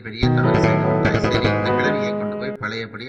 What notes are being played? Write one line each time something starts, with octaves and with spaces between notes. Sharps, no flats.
B2 D#3
F#3 B3 E4 A4
G#2
A2 D#3
F#3 B3 E4 A4
G#2 G#3
A2
G#2 B3 F#4 B4
A2
G#2 G#3
B3 F#4 B4
G#3